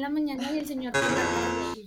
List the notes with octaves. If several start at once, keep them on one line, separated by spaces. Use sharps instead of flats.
C#3
A#2
E2
F2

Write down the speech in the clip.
la mañana y el señor por la tarde, y